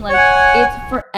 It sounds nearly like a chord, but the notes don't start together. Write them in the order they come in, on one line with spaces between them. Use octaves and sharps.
C#5 F#5 G#5